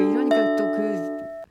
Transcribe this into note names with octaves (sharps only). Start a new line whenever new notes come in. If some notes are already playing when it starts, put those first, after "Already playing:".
Already playing: D4 F#4 A4
E5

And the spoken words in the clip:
이러니까 또 그,